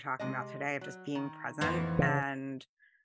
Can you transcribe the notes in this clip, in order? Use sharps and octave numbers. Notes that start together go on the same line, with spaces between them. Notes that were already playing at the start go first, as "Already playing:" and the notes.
C3 G#3 D#5
F#3
D#3
F2 A2 D#3 E3 B3 C5
C#3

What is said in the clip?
talking about today of just being present and